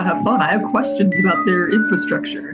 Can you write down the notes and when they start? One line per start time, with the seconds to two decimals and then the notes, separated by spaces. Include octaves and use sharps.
0.05 G#5
0.30 G5
0.82 C#5
1.12 B6
1.35 D#6
1.71 F#6